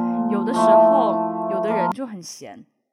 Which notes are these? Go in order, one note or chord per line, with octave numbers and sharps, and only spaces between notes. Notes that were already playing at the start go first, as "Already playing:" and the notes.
Already playing: A#2 F3 C4 F4
F3 A3 E4
F3 A#3 F4